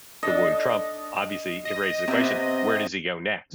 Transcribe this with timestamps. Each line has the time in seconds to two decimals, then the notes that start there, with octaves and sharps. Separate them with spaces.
0.23 D4 A4 D#5
1.65 D#5
2.08 C3 B3 C4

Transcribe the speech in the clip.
to wound Trump. Obviously, it raises the question: Where does he go next?